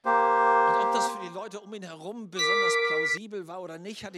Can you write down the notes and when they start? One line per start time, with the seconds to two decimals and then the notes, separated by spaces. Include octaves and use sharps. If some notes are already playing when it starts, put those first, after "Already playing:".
0.05 A#3 G4 C5
2.39 A#4 D6 B6